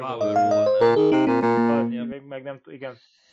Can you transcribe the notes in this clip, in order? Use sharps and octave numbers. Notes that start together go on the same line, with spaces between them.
G#2 D#5
F5
D#5
C5
A#2 A#4
D#3 G#4
C3 D#4
A#2 C4
A#2 A#3
A#3